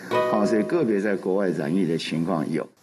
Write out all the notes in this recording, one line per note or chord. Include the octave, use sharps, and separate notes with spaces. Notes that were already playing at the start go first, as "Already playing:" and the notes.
F#4 B4 D#5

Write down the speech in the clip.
好，所以个别在国外染疫的情况有。